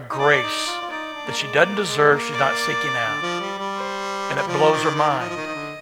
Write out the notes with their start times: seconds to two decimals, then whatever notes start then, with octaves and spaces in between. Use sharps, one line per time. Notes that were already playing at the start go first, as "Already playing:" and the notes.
0.12 D#4
0.19 D4 D5
0.32 D4
0.43 D#4
0.67 F4
0.82 F4
0.90 D#4 D5
1.14 D4
1.26 A#3
1.38 G#3
1.61 A#3
1.86 G#3
2.09 A#3
2.33 D5
3.05 D3
3.22 F3
3.40 G3
3.59 G3
3.76 C5
4.36 G3
4.47 F3 D5
4.72 D#3
4.95 D#3
5.10 D#3
5.19 F3 D#5
5.30 F3
5.36 D#3
5.46 D#3
5.55 D3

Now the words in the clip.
grace that she doesn't deserve, she's not seeking out. And it blows her mind.